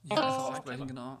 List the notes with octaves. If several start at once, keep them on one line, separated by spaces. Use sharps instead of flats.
G#3
D#4
C4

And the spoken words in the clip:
Ja, einfach aufbrechen, genau.